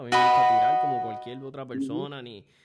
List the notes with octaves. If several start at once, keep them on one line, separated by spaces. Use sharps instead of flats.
F#4 D#5 B5